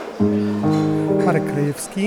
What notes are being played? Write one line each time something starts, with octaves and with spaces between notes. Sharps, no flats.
G#2
D#3
G3